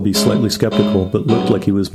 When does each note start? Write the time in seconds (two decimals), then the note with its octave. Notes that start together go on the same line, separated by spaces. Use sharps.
0.15 G#2 G#3 C#4 E4
0.72 G#2 G#3 C#4 E4
1.29 A1 G#2 F#3 B3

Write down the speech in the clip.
be slightly skeptical, but looked like he was